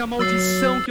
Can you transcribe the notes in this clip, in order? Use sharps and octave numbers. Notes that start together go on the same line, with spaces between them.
F#3 E6 A6 C7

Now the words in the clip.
a maldição que